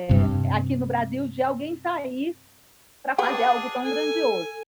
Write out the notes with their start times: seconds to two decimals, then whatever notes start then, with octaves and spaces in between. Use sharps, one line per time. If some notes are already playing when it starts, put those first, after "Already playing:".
0.09 G2 C3
3.18 D4 G#4 B4 F#5 G5
3.85 A4 G#5